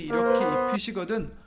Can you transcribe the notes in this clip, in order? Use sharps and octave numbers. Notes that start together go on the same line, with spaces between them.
A#3 A#4
C5
B4
B3
C5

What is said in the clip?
이렇게 입히시거든